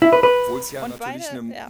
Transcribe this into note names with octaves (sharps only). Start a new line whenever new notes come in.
E4
B4
B4